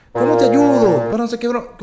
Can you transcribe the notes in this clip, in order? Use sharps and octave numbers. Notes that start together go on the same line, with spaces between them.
A#2